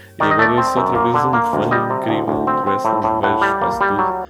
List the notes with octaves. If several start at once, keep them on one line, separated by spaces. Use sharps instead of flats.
D#3 D5
D#5
A3 D5
C4
F#2
A#3
D3
A#3
D2
G3 D#5
C3
D2
D2
C4
C4
A2
A2
A2 F#5
G3
A#3
G3
F#3